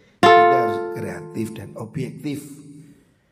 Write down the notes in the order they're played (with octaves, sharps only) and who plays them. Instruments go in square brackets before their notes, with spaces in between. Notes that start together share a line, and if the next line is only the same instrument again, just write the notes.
[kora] F4 A4